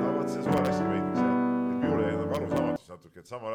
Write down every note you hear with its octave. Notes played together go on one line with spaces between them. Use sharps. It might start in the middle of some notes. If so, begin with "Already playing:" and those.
Already playing: C#3 G3 B3 E4
G2 D3 F#3 D4
D4
E4
B2 G3 B3
F#2 E3 A3 D4
E3 B3 D4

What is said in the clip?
no vot see suve läkski veidraks jah, et minule jäi nagu arusaamatuks natuke, et samal